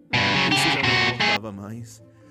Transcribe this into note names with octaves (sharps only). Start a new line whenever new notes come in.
G2 B2
C#3 F#3
C#3 G4
A#2 F#4
A3 G#4